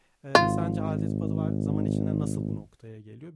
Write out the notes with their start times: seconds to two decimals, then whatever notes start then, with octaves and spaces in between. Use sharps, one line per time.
0.35 G#1 F4